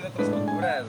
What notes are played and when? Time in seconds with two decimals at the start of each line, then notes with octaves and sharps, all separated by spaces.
0.18 A2 G#3 D4 B4
0.33 D5
0.48 G#5
0.62 F#5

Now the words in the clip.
de otras culturas,